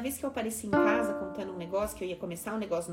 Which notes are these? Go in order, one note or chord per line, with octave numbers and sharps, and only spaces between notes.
D4 F4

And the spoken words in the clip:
vez que eu aparecia em casa contando um negócio, que eu ia começar um negócio